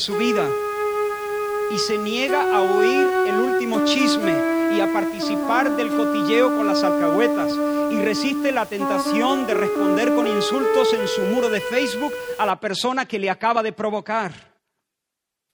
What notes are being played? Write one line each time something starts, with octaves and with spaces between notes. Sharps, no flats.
G#4
F#4
D4
D4
E4
E4
D4
C#4
E4
D4
D4
C#4
D4
F#4
G#4
D4
D4
G#4
A4
B4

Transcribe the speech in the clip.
su vida y se niega a oír el último chisme y a participar del cotilleo con las alcahuetas y resiste la tentación de responder con insultos en su muro de Facebook a la persona que le acaba de provocar.